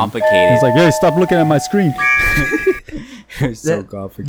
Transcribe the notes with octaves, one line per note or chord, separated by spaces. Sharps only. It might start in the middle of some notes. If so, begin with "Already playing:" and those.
D#5 A5 A6
F#5
D6 G#6 A#6 C#7 D7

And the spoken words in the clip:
complicated. It's like, hey, stop looking at my screen. It's so That- complicated.